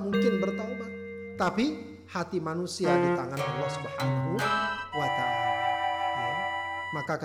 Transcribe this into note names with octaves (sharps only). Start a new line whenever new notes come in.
G3 A#4 C7
F3
D3 D#3 C#5
C3
G#3 A3 D5 B5 E6 G6
E4 D5 F#5 G5 B5